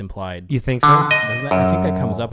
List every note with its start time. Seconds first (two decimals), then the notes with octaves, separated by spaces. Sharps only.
0.83 D3
1.11 D#5
1.51 F#2